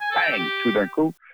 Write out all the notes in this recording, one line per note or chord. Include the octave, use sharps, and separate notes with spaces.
G#5
A4
G5
G4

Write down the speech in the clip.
Bang, tout d'un coup,